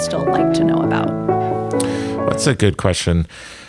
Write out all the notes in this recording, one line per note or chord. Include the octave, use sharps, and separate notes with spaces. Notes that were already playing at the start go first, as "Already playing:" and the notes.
Already playing: E2 D5
C#3 C#5
F#4
E3 E4
E3
A2
A2
A2 F#4
A2
F#2 B4
F#2
A2 C#5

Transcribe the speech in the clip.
still like to know about? That's a good question